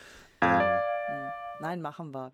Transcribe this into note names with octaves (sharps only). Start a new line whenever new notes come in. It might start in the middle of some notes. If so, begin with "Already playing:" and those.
F2 F5 G#6
D5